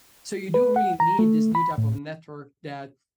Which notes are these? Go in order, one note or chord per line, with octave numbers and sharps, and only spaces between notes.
B4
F#5
A#5
A3
B5
A2